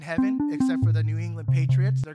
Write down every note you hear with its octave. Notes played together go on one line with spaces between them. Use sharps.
C4
D4
C4
A2
C3
C3